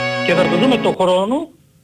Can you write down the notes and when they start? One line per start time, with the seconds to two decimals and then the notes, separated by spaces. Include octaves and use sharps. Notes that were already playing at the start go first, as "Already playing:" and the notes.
Already playing: B2 B3 C#5 F#5
0.31 C#3 E3 A3 C#4